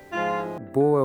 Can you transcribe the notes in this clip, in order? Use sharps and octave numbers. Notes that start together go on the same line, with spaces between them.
G#2 F3 G#3 F4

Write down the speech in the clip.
Boa